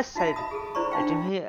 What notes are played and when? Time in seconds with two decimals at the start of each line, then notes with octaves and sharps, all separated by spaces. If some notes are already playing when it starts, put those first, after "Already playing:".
0.15 D#4 F#4 E5 A5
0.36 D#5 F5 B5 D#6
0.51 G#4 A4
0.75 E4 C5 D5 B5 C#6
0.91 D4 D#4 F5 G5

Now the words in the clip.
بس هذه. الجماهير